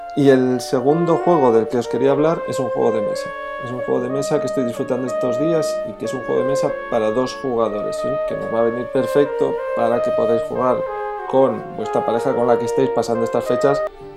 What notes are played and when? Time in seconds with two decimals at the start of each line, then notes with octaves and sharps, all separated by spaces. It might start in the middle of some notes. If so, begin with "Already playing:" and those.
0.23 F#4
0.88 F4
1.20 F#4
1.84 A#4
2.17 C5
2.81 C5
3.14 C#5
3.78 C#5
4.10 D#5
4.75 C#5
5.07 D#5
6.04 C#5
6.36 C5
6.69 C#5
7.65 D#5
7.98 D#5
8.29 C#5
8.94 C5
9.26 A#4
9.58 C5
9.91 D#5
10.55 C5
10.87 G#4
11.19 F#4
11.84 G#4
12.17 A#4
13.14 C5
13.46 D#5